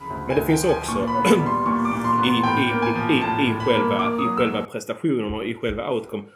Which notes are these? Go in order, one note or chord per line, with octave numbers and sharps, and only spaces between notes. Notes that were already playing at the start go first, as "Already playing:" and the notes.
Already playing: D2 C#3 F3 B5
D2
G#5
D2
G5
F3
G#5
A#2 C#6
B5
B3
B5
G3
C6
A#2 C#6
D6
A#2
C6
B3
C6
A2 G5
A#3
G#5
F3
A2 A5
A2
B5
A#3
A#3 D6
D#6
F#3
E6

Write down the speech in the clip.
Men det finns också i, i, i, i, själva, i själva prestationen och i själva outcome.